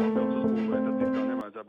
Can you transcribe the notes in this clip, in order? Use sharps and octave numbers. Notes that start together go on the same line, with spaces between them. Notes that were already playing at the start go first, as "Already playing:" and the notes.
Already playing: A3 A#3
C4
A3
C4
C4